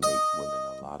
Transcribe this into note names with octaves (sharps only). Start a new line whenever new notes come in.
D#5